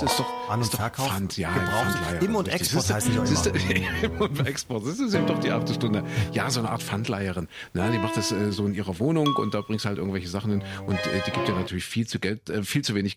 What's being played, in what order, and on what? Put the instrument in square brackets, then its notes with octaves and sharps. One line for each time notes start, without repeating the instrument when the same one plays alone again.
[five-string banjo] B3 A#4 A#5
[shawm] F4
[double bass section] B1 G2 C#3 B3
C2 F#2
E2
[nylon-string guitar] B2 E3 F#3 G#3 A#3 D4
[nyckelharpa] E4
[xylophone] C#6
[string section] G2
C5 D#5 G#5
G2 C3 G#3 C#4 F4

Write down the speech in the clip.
Das ist doch, An- und Verkauf. Pfand, ja, Pfandleiher. Im- und Export heißen die auch immer. Im- und Export. Das ist eben doch die achte Stunde. Ja, so eine Art Pfandleiherin. Na, die macht das äh, so in ihrer Wohnung und da bringst du halt irgendwelche Sachen hin und äh, die gibt ja natürlich viel zu Geld, äh, viel zu wenig